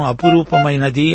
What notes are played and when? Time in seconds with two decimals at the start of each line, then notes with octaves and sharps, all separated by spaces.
0.22 F5
0.52 F5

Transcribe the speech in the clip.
అపురూపమైనది